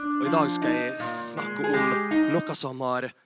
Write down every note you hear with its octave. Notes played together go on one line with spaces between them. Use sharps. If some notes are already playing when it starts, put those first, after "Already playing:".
Already playing: D4
F3
D#4
A#2
G#3
G#4
G#3 G4
D#4